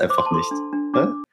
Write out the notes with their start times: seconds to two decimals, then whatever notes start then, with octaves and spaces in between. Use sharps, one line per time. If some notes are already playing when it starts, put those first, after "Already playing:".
0.09 C5 D6
0.18 C6
0.26 A5
0.31 A4 C6
0.51 D4
0.73 D4
0.94 D4 D6